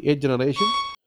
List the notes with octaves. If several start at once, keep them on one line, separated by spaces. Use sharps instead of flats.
C#6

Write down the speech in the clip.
8 generation